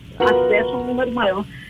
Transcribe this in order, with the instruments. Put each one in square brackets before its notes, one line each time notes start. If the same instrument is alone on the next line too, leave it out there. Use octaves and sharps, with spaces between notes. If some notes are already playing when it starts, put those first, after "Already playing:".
[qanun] B3 F4 [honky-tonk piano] F#4 A#4 F#7 [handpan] B4